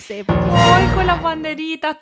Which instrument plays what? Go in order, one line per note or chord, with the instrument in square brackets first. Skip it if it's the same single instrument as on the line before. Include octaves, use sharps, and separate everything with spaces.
[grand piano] A#1 D#2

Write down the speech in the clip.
sé, porque... ¡Ay, con las banderitas!